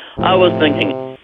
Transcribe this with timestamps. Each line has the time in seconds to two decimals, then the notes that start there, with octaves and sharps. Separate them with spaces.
0.19 A2 C3 F3